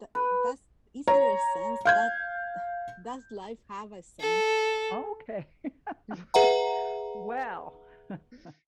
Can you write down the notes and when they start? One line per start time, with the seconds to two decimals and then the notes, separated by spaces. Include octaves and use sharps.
0.15 B4
1.08 C#5 A#5
1.85 F5 G6 G#6
4.20 A4
6.34 G#4 B4 E5 F#5 A#5